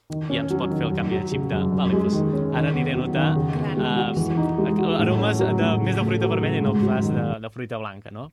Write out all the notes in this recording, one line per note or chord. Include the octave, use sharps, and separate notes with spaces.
D#3
C#4
F#3
D#3
F#2
F#3
C#3
F#2
F#2
G#3
D#3
C#4
D#3
B3
F#3
D#3
C#3
B3
G#3
F#4
E3
D#4
G#3
F#4
A2
C#4
F#3
A2
C#3
A3
F#3
C#3
G#2
F#3
D#3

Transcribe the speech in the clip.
ja ens pot fer el canvi de xip de, vale, doncs ara aniré a notar Clar, no, eh, sí. aromes de, més de fruita vermella i no pas de, de fruita blanca, no?